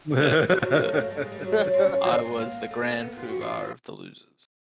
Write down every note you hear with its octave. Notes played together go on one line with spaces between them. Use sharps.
E3
D#3
E3
F3
G3
F#3
A#3
A3
A#3
G3
G#3
G3
F#3
F#3
G3
C4
C#4
C4
C4
B3
A#3
A3
A#3
B3
F4
G4
F#4
F4
F4